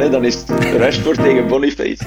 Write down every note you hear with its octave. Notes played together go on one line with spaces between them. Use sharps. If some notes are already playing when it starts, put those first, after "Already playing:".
Already playing: C3 F3 A#3 D#4
C3 F3 A#3 D#4
C3 F3 A#3 D#4